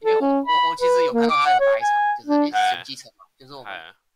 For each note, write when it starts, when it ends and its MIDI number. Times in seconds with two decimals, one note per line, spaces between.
0.04 0.19 69
0.21 0.40 61
0.46 0.71 83
0.81 1.07 71
1.13 1.26 58
1.30 1.43 86
1.46 1.59 78
1.60 1.75 73
1.82 2.14 80
2.27 2.45 62
2.54 2.71 78